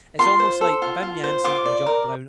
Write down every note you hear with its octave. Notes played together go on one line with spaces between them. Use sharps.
F4 C6
C5
A4
F4
F4
C5
F4 D6
D5
A#4